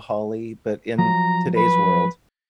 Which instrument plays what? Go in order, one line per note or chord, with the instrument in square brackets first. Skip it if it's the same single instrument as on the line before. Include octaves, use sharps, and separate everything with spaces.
[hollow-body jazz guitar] F3 F#3 [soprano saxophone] A#5
[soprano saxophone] B4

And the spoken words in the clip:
Hawley, but in today's world,